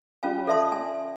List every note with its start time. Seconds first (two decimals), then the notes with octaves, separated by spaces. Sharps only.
0.23 C#4 F4 F5 G#5
0.47 A4 D5 E5 A5 C6 D#6
0.72 G#5